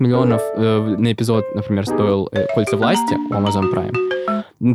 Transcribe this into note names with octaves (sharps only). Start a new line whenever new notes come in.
C#4 F#4 A#4 B4
A4 D5 E5
C5
B3 D#4 G4 G#4
C#5
E5
G4
A#3
A#5
D4
G3
A#5
F#4
F#4
C5
G#3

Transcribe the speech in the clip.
миллионов э, на эпизод, например, стоил э, «Кольца власти» у Amazon Prime. Ну,